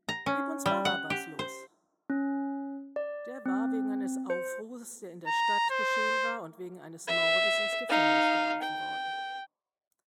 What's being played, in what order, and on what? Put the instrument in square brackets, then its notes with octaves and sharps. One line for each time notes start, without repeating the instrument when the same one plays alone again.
[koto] A#5
C#4
G3
F#5
G4
C5
[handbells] C#4
D5
C4
C5
[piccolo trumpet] A#5
C5
[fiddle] E5
D#4 F5
G5